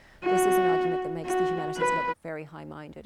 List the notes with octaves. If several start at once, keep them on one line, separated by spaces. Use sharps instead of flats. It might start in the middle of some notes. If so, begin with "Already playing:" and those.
F#4
F#4
B4